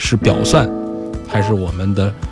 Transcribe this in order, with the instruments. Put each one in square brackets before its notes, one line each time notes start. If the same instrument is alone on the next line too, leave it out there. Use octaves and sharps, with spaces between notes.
[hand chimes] A3 C#4 E4 A4 D#5 [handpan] B3
[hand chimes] G#4 D#5 A5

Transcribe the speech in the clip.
是表算还是我们的